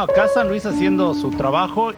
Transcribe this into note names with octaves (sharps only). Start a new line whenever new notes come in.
C#5
D4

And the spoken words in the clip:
acá San Luis haciendo su trabajo